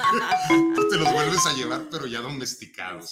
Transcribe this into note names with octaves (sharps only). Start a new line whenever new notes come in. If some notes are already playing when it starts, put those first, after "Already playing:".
C#6
F#5
E4
G#4
F#5
C6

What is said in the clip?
Tú te los vuelves a llevar, pero ya domesticados.